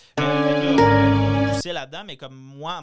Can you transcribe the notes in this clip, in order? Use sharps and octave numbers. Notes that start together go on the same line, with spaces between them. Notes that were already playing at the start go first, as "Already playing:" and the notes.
D3 C#4 D5 G#5
G#1 A#4